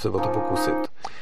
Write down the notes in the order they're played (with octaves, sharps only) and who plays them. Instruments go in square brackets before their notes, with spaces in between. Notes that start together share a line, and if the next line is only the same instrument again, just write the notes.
[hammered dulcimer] F3 A#3 C#4 D#4
D#4